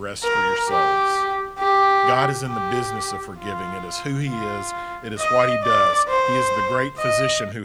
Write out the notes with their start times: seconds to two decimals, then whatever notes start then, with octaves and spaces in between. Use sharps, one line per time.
0.23 A#4
0.69 G4
1.58 G4
2.48 G4
3.38 F4
4.29 F4
5.18 D#5
5.63 D5
6.08 C5
6.98 D#5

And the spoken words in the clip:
rest for your souls. God is in the business of forgiving. It is who He is, it is what He does. He is the great physician who